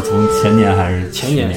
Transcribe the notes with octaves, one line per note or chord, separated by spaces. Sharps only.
A4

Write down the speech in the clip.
从前年还是前年？